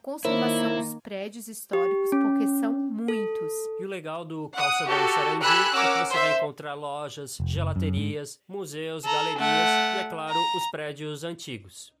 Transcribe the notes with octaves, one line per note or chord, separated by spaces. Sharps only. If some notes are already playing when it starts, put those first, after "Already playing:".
D#3 A#3 E4 A#4 C5 C#5
G4
C#4
A4
F#5 D#6
F#4 G4 A4
G4 A4 G#5 B5 E6 F#6
C#4 A#4 F#5 D6 E6
C5 E5
F1
F#1
F#2
G#2
A4 A#5
A3 F#5
A#5